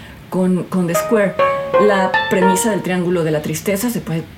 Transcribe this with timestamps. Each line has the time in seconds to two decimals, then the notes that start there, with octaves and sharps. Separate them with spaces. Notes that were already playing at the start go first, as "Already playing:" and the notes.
0.95 D#5
1.39 C#5
1.74 C5
2.14 A5
2.42 A#4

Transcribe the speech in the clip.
con, con The Square. La premisa del Triángulo de la Tristeza se puede